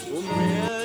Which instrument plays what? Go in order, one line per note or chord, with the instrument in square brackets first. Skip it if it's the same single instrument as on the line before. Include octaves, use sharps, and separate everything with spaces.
[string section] G2 F3 G#3 D4 A#5